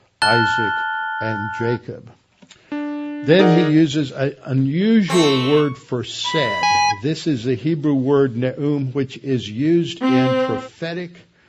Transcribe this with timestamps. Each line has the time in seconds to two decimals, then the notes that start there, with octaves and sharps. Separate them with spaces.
0.22 A5 F6 F#6 A6 G7
2.72 D4
3.39 D#4 G#4 A#4 D5 F#5
5.10 A3 C4 C#6
6.26 B5
6.63 G#5
10.02 C4